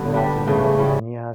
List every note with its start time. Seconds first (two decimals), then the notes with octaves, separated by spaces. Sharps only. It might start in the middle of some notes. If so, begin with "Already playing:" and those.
Already playing: G2 D3 B3
0.14 G3 D4 G4
0.47 C#3 E3 A3
0.78 E3 G3 C#4